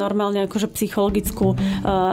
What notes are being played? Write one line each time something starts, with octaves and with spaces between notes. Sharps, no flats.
D#4
A3
B2
G3
D4
D2